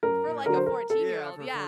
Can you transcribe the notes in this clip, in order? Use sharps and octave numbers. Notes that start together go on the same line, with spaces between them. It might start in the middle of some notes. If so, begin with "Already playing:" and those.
F#2 A#4
D3 F#3 A#4
C5
A#4
A4